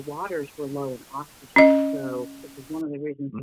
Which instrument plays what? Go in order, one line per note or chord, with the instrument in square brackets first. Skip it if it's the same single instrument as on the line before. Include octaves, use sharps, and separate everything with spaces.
[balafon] C#4 D#5